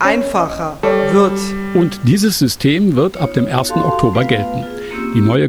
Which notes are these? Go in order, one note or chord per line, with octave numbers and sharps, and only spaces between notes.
C#4
D#5
G3 A4 C#5 D5
B3 D#4 F4 C#5
F#4 G4 A4 F5 A5 C6
A3 B3 F4 B4 F5
F4 G#4
A#3 C4 C#4 G4 E6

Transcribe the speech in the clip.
einfacher wird. Und dieses System wird ab dem 1. Oktober gelten. Die neue